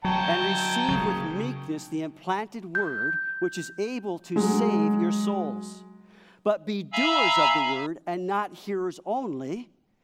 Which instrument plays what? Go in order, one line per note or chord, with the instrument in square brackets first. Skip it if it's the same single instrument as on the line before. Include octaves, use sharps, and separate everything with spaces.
[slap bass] F#3 [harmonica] G5 A5 A#5
[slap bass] C#3 F#3
[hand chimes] G6
[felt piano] F#3 G#3
[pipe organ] E5 F5 G#5 A#5 B5 E6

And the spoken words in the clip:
and receive with meekness the implanted word, which is able to save your souls. But be doers of the word and not hearers only